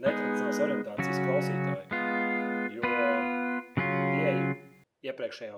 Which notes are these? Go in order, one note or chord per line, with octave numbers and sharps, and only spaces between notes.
G#3 B3 D#4 G#4
C#3 F#3 C#4 F#4
G#3 B3 F4
B3 F4 B4
C#3 F#3 C#4 F4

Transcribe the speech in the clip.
netradicionālās orientācijas klausītāji. Jo, ieju iepriekšējā